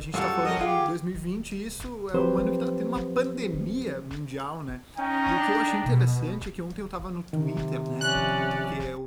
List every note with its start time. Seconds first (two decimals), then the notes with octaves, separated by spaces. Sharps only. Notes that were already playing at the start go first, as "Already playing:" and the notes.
0.14 F#2 F#3 G3 F4 F#4 A4 F#5
0.45 C#4 A4 A#4 D#5
0.61 G#3 F4 G4
2.14 F3 F#3 C4 G4 B4 C5
4.98 C#4 D#4 G5
5.37 D4
5.86 B2
7.33 C3 D#3
8.01 F3 C#4 D5 F#6